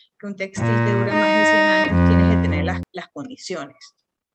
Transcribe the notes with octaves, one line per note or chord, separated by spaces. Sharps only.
A#2
D#4
F2